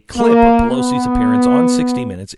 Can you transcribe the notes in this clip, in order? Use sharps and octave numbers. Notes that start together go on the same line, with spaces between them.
A#3
B3